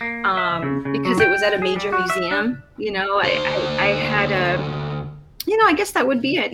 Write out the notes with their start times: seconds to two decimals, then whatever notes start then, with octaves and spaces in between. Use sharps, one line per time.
0.01 A#3
0.37 E5
0.63 C#3
0.85 C#3
1.05 F#3
1.20 G5
1.62 G#4
1.76 G3
1.92 F#4
2.10 E5
2.31 D4
3.24 D2 C5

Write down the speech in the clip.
um, because it was at a major museum. You know, I, I, I had a you know, I guess that would be it.